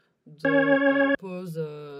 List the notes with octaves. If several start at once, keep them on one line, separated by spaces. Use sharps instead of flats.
C#4 C#5